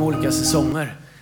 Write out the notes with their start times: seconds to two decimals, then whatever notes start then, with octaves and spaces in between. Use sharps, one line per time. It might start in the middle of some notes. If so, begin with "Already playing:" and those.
Already playing: A#2
0.12 D#2 D#3 C4 D#4
0.46 D#2 D#3 C4 D#4